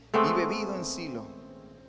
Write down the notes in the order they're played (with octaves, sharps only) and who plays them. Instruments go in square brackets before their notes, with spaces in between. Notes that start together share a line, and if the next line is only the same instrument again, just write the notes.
[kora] G#3 A3 B3 C4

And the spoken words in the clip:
y bebido en Silo.